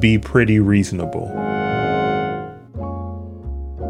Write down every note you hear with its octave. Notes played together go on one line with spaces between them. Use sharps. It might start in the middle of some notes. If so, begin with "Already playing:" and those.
G#1 F#2 G#3 F4 F#5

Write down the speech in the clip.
be pretty reasonable.